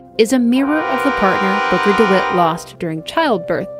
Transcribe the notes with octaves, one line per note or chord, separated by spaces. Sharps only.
B3 C4 D#4 G4 A#4 B4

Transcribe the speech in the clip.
is a mirror of the partner Booker DeWitt lost during childbirth.